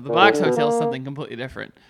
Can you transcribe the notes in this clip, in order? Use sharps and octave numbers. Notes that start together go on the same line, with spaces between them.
A#2
A2
D3
B2
A#3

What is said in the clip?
The Box Hotel is something completely different.